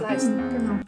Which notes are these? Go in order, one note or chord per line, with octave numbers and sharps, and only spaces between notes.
C#3 C4
E2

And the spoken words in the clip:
leisten? Mhm, genau.